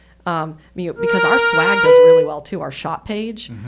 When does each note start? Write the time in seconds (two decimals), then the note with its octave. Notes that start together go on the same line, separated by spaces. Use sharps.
0.98 A#4
1.84 B4